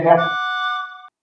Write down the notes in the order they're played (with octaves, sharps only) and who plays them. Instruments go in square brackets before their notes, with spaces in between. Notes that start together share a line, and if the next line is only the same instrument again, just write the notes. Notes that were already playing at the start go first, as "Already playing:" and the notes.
[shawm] F#5 [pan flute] D6